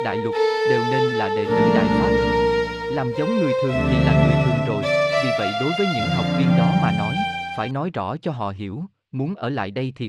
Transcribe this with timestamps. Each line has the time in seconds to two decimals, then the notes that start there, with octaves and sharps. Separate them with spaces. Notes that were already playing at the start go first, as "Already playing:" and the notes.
Already playing: A#4
0.34 A4
1.46 C2 A#2 F3 A3 D4 A#4
3.15 C5
3.71 D2 C3 F3 A3 D4 E5
4.83 D5
5.12 E5
5.39 F5
5.96 F2 D3 F3
6.51 G5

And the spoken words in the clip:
Đại Lục, đều nên là đệ tử Đại Pháp. Làm giống người thường thì là người thường rồi, vì vậy đối với những học viên đó mà nói, phải nói rõ cho họ hiểu, muốn ở lại đây thì